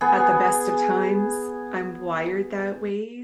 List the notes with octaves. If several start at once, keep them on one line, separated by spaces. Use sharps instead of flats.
B3 G#4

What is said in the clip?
at the best of times. I'm wired that way.